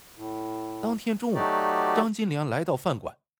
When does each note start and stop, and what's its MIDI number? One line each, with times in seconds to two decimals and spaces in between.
0.16 0.92 45
1.35 2.01 54
1.35 2.01 57
1.35 2.01 63
1.35 2.01 66
1.35 2.01 67
1.35 2.01 74